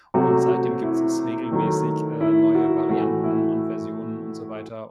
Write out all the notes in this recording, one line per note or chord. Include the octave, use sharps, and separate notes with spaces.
C3 F#3 A3 F#4
F#4
E4
D#3 F#3 A3
E4
F#4
A2 E3 A3 F#4
E4